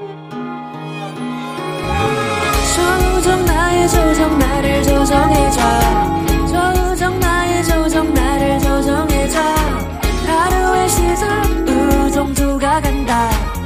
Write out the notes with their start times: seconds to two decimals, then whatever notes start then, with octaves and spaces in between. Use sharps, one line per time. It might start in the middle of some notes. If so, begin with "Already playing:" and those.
Already playing: D#3 G#3
0.31 G#3 B3
0.74 D#3
1.16 G#3 B3
1.57 D#3 F#4
1.78 F#4
1.99 G#3 B3 A4
2.21 C#5
2.42 C#3 D#5
2.64 E5
2.84 E3 A3 D#5
3.05 E5
3.26 C#3 D#5
3.69 E3 A3
3.90 A4
4.01 B4
4.11 C#3 C#5
4.24 C#5
4.32 B4
4.53 E3 A3 B4
4.75 A4
4.95 C#3 G#4
5.16 F#4
5.38 E3 A3 G#4
5.59 G#4
5.80 E3 F#4
6.23 A3 C#4
6.65 E3
7.07 A3 C#4
7.39 D#4
7.49 E3 E4
7.91 A3 C#4
8.33 E3
8.76 A3 C#4
9.18 B2
9.60 A3 C#4
10.03 B2 F#4
10.24 F#4
10.45 A3 C#4 G#4
10.66 A4
10.87 B2 G#4
11.08 F#4
11.29 A3 C#4 E4
11.51 F#4
11.72 B2 G#4
11.93 G#4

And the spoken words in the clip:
조정 나의 조정 나를 조정해줘 조정 나의 조정 나를 조정해줘 하루의 시절 우정조가 간다